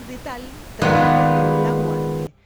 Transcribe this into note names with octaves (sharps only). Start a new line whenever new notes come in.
D#3 G#3 B3 F4 B4 D5